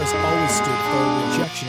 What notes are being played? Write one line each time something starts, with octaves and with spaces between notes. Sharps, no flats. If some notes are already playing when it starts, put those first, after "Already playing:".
Already playing: F#2 G#4
D#4
G#3
D4
B2 B4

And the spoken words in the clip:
has always stood for a rejection